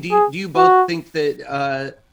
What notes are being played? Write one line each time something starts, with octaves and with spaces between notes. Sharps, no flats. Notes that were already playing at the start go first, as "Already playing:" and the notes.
G#4
F#4